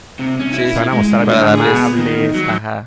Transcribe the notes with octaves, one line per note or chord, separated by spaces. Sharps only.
C3
C#4
E4
G#3
D3
G#4
B3
D#3
F#3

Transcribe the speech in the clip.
sí, Se van a pues mostrar para bien darles- amables. Ajá.